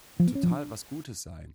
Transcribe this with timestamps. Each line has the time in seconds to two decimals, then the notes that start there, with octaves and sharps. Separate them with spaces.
0.20 F3
0.27 B3
0.35 C#4
0.43 F3
0.51 D4